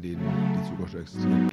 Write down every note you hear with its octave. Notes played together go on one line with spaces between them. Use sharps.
C#3 F#3 A3
G#2 F#3 B3 D#4